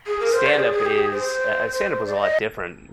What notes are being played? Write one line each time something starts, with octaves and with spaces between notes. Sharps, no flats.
G#4
A#4
C5
D5
G4
G#4
G#4
G4
G#4
C5
D5
D#5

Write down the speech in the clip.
stand up is uh, stand up was a lot different.